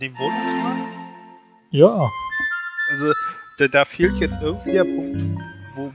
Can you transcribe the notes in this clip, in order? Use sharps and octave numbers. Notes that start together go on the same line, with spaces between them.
F3 A3 C4 A5 A#5
C6
A6
F6
A6
E6
C2 G3 B3 B4 A#5 F#6
F#2 F5
C#4 E4 F4 G#4 C#5
G2 E3
A#5 G6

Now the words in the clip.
den Wohnungsmarkt? Ja. Also da, da fehlt jetzt irgendwie der Punkt, wo,